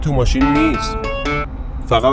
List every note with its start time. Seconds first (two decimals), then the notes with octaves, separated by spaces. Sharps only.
0.41 D3
0.55 A3
0.74 A3
1.04 C#5
1.25 D3